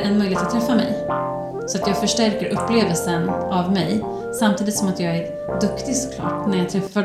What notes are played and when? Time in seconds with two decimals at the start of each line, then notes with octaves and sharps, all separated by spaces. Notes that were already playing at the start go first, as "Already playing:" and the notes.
Already playing: C2 A#2 F3 C4 F4 G4
0.35 D2 D3 F3 A#3 D4 D5
1.08 C3 F3 D4 F4
1.52 G4
1.59 A#4
1.67 C5
1.74 D5
1.82 D2 D3 A#3 F5
2.07 D5
2.30 C5
2.55 F2 C3 F3 C5
2.67 A#4
2.79 G4
2.91 A#4
3.28 F2 C3 G3 A#3 F4 C5
3.78 A#4
4.02 A#2 G3 A#3 G4
4.20 A#4
4.38 C5
4.57 D5
4.76 G2 D3 A#3 D4
5.49 C2 C3 A#3 F4
6.23 G2 D3 F3 D4 D5
6.47 A#4
6.72 G4